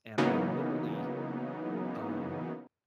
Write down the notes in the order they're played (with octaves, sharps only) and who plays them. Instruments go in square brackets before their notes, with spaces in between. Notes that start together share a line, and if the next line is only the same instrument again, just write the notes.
[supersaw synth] C#3 E3 F#3 A#3 B3 D#4